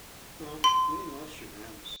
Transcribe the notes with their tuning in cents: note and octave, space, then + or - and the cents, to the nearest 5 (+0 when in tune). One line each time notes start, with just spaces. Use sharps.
C6 -25